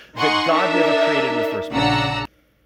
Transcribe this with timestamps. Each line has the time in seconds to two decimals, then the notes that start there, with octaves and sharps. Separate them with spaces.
0.18 D#4 F#5 G#5 C6 C#6
0.51 D4 D#4 A#4 E5
1.72 A#1 C#3 D4 F#5 A#5 E6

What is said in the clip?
that God never created in the first place.